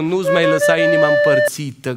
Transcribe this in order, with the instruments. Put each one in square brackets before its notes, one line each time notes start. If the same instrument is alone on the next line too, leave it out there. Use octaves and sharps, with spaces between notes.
[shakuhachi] C#5
C#5
D5
D5